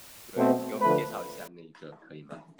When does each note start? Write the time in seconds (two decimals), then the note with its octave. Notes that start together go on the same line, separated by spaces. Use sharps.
0.36 B2 A3 C4
0.81 D3 F3 A3 B4